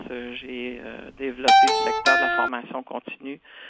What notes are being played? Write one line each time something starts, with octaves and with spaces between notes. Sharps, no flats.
G5
A4
F4